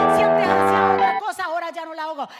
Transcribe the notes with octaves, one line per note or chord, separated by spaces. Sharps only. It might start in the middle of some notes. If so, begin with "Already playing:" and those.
Already playing: E2 E4 A4 D5 G5
G2
A4 G5 B5